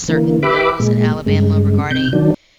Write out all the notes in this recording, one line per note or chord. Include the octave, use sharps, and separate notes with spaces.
D3 E3 A#3
G4 B4 E5 B5 D6
A#2 G#3
G2 C#3 G#3
C3 G6
D#3 F#3 D4